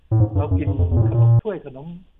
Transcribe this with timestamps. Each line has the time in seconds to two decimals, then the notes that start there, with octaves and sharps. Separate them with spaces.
0.11 A2
0.20 G#2
0.35 G2
0.51 F#2
0.67 G2
0.79 F2
0.91 E2
0.97 A#2
1.02 A2
1.14 A#2